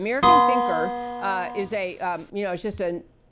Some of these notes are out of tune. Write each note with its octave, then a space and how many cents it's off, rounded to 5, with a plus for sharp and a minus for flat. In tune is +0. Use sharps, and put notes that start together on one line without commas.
B3 -35 C6 -15 D#6 +0